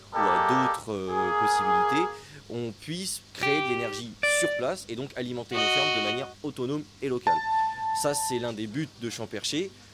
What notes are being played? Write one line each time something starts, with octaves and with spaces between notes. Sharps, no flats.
G3 G#3 A#3 G4 A4
A#3 G#4
G4
D5
F#4 D#5
A5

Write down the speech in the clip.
ou à d'autres euh, possibilités, on puisse créer de l'énergie sur place et donc alimenter nos fermes de manière autonome et locale. Ça, c'est l'un des buts de Champ-Perché.